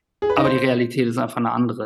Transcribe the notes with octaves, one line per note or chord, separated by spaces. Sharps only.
G#4
B4
D#4
C5